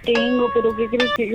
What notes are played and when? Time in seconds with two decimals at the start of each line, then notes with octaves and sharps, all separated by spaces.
0.15 C#5
1.00 D5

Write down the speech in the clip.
tengo, pero ¿qué crees que